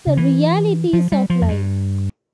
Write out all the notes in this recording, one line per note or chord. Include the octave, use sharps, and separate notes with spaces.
C#3
E3
F3
G3
F3
F2
G2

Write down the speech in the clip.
the realities of life.